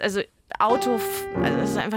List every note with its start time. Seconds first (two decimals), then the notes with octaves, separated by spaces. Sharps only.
0.70 G4
1.35 D#2 C#3 F3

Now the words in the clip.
also Auto, also es ist einfach